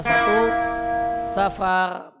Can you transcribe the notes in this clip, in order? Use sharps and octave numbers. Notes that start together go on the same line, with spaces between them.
A#3 E4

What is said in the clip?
satu safar